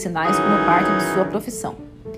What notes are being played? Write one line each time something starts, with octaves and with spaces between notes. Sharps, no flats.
D#3 E3 F#3 C#4 D#4 G#4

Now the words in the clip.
sinais como parte de sua profissão.